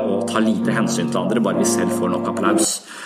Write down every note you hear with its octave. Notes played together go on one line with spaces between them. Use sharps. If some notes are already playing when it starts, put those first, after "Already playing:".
Already playing: G#2 F3 A#3
F#2 C#3 F3 A#3
G#2 F3 A#3 C#4 F4
A2 E3 G#3 C4 F4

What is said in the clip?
og ta lite hensyn til andre, bare vi selv får nok applaus.